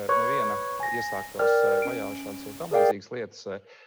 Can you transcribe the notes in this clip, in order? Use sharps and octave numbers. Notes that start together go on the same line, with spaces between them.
B4 C#5 C#6
G#5 A#6
A#4 D5 G5 F6
C#4 D7
G#4 A#4 D5 F5 G5